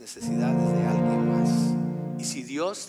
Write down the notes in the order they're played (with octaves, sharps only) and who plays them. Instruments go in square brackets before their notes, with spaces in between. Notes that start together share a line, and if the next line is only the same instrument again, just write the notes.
[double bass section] D3 F3 A#3